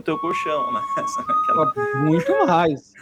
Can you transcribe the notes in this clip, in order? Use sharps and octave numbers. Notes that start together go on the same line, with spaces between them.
C#6
D#6
G#4
B4
C#5